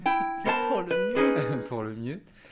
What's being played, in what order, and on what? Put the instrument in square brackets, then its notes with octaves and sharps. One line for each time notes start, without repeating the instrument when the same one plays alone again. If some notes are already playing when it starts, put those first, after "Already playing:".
[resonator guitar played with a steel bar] E4 G5
B3 A#4 C5 D5 A5
B4
C#4 D#4 G#4 B4